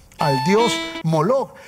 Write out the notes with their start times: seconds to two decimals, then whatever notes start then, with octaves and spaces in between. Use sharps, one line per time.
0.19 A5
0.57 E4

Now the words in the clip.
al dios Moloch.